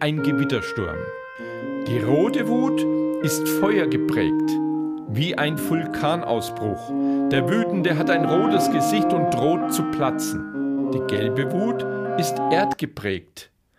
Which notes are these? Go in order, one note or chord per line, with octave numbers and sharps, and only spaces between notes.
C#3 A#4
A#4
C5
A#2
C#3
D#3
D#3
C#3
D#3
D#3 A#4
F4
G4
D#4
C#4
C4
F2
F2
G#3
G2
A#3
G#2
A#2
C#3
F3
C#3
D#3
D#3
C#3 A#3
F3
D#3 C4
A#2 A#3
C3
C#3
D#3 A#3
F3
A#3
F3
D#3
A#3
C4
G#3
C#3
C#3
C3
G#3
C3
G#3
A#2
C3 A#3
G#3
A#3
C#4